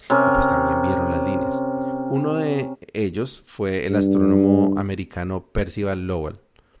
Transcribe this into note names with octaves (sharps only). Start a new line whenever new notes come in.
C3 C#4 A#4
G2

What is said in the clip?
y pues también vieron las líneas. Uno de ellos fue el astrónomo americano Percival Lowell,